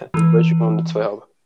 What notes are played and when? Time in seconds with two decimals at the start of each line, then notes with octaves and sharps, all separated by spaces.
0.14 E3